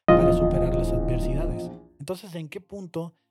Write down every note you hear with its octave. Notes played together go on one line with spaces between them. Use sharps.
D1 A#1 E2 F4 D#5